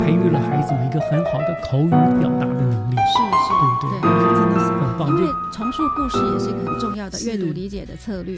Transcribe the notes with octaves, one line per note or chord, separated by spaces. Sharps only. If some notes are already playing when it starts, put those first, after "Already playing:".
Already playing: A#2 F3 A3
G#5
F#5
F5
D#5
D5
D#5
E5
B2 F#3 B3 F#5
G5
B5
C6
C#6
A2 F3 A#3 D#6
E6
D#6
D#6
D6
D#6
A#2 G3 B3 E6
D#6